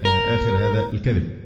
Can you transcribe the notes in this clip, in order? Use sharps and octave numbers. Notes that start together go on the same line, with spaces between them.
A#4